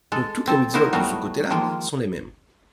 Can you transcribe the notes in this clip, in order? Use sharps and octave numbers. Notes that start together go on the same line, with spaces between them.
G#3 A4
C4 A4
D#4 E4 F#4 A#4 C5
F#3 G3 A3 B3 F#4
D#3 F3 G#3 A#3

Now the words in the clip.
Donc toutes les mitzvot de ce côté-là sont les mêmes.